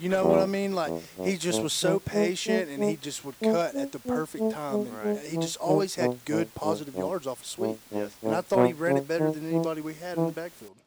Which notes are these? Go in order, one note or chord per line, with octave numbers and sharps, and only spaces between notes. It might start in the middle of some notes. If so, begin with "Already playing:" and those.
E2
E2
F#2
A2
E3
G#3
A3
G#3
A3
C#4
B3
A3
G#3
G#3
E3
D#3
B2
A2
G#2
F#2
A2
G#2
A2
B2
C#3
D#3
E3
E3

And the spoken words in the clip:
You know what I mean? Like he just was so patient and he just would cut at the perfect time, and right. he just always had good positive yards off a of sweep. Yes, and I thought he ran it better than anybody we had in the backfield.